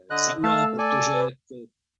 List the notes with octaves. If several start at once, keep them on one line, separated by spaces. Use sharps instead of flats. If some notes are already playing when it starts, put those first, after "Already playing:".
D3 D#5 F#6
A3 F5 A5 E6
A4 D5 G#5
D6
B4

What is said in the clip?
zaujala, protože